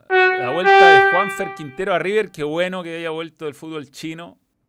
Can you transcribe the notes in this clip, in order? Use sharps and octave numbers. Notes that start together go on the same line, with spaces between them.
F#4
G4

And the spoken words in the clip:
la vuelta de Juanfer Quintero a River, qué bueno que haya vuelto del fútbol chino.